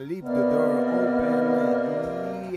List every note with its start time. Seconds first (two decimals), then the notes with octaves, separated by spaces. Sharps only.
0.23 C3 A#3 B3 D5 D#5 F6